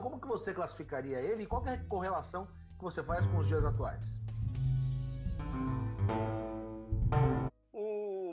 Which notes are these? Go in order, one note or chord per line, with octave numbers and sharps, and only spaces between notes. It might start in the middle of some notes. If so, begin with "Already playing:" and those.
Already playing: G2
E2
A2
G2
A2
C3
E3
D3
C3
A2
G2
A2
A2
C3
D3
C3
A2